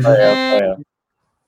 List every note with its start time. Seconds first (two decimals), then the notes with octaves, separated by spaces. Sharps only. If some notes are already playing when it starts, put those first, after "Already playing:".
0.19 C4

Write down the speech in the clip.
Já. É, é.